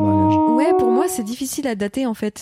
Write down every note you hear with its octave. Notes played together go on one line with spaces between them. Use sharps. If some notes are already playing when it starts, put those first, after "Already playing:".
Already playing: D#4
F#4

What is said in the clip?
mariage? Ouais, pour moi, c'est difficile à dater en fait.